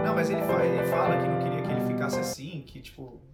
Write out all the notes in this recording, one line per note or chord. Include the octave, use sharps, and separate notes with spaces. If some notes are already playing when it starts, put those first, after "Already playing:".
Already playing: A2 E3 G3 B4 D5
E5
D5
C3 F3 C5
B4 D5
C5
B4 D5
C5 E5
C3 F3 D5 F5
B2 G3
C5